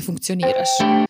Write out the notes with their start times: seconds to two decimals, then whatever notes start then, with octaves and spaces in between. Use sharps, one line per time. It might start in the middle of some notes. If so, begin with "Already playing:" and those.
0.43 C5 G5
0.80 A3 D4 G4